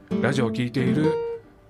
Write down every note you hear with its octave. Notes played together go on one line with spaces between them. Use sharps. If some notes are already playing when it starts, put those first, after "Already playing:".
A2 G3 A3
A2 F#3 A#3
A3
C4
A#4